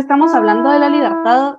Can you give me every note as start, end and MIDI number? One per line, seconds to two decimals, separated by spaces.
0.14 1.53 64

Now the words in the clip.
estamos hablando de la libertad,